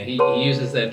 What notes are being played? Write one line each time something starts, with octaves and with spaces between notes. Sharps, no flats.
G#4 B4 C#5 F#5 A5 C6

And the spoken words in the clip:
know he, he uses that